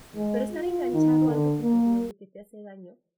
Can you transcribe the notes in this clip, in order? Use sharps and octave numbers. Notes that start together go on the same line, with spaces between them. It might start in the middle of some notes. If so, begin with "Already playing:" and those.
G#3
F4
D#3
D3
A#3